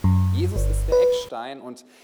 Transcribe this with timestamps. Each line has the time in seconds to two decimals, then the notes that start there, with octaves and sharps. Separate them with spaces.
0.04 F#2
0.56 G1
0.92 B4